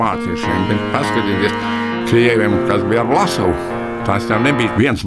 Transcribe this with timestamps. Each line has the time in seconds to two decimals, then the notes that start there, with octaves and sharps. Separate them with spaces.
0.13 A#3
0.43 G#2
0.73 G#2
1.03 G#2
1.31 A#3
1.62 A#3
1.92 F3
2.22 F3
2.51 C3
2.81 F2
3.11 F2
3.41 F2
3.70 A#2
4.00 A#2
4.30 A#1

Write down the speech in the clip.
vāciešiem. Bet paskatieties, krieviem, kas bija ar Vlasavu. Tās jau nebija viens